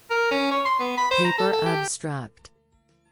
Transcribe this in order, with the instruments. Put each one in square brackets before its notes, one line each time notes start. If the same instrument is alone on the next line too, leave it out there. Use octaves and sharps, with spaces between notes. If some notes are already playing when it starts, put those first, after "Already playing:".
[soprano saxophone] A#4
C#4
C#5
C6
B3
B5
C5
A#5
A4
A4
G4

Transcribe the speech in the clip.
Paper Abstract